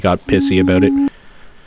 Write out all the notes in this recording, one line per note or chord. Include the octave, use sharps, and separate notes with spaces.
C#4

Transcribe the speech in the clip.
got pissy about it.